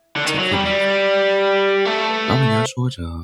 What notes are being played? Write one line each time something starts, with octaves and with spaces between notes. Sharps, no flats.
D3
D#3
F#3
G3
G3
A3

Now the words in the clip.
请这边坐。老板娘说着，